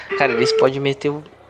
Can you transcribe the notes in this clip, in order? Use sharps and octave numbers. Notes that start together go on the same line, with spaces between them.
G4
A#4
A4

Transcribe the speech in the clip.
Cara, eles podem meter o